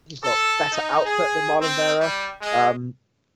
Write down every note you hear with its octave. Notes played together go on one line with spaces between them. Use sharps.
A4
D#4
G#4
C4
G3
G#3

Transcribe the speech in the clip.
He's got better output than Marlon Vera. Um,